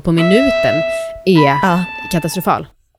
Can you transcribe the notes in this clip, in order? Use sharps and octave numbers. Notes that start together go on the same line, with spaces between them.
E5
B5
A5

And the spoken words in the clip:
på minuten, är Ja, katastrofal.